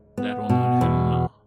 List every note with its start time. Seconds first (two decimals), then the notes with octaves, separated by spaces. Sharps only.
0.17 B3
0.49 B2
0.81 E2